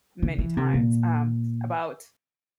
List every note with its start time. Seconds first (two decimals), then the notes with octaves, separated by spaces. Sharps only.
0.22 D3
0.38 E3
0.57 C3
0.74 A#2